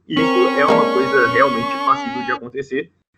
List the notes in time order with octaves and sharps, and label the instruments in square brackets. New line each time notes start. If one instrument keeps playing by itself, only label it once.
[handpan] C4 A#4 [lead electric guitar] C#4 [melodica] C#6
[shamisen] G#3 A#3 D4 [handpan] A#4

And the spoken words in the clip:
E isso é uma coisa realmente passível de acontecer,